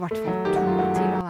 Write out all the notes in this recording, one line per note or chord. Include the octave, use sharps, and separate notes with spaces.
A3
F#3
D#3 G4
F#4
F#2
F4
A3 F#4
F#3 G#4